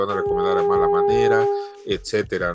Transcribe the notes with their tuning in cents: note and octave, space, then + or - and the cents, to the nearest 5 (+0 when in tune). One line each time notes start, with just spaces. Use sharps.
G#4 -45